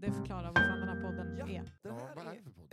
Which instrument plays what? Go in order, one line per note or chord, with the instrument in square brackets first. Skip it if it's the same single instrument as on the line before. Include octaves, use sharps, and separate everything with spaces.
[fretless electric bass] G#2 C3 G3
B1
[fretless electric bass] F2 G3 A#3 [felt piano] G6